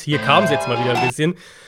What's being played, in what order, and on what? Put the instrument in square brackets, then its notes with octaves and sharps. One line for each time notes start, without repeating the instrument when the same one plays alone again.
[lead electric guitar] A2 [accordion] C5
[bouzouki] E5 A#5
[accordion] G3 [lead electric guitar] G#5
[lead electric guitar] A2 F4 [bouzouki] F#3
[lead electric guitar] E3 [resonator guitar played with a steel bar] F#5 A5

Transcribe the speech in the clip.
Hier kamen sie jetzt mal wieder ein bisschen.